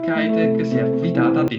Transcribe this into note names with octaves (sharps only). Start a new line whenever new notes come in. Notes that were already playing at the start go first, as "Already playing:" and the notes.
Already playing: E4
A3
A3
C3 C4
C3 A3 C4
C3 C4
C3 E3 C4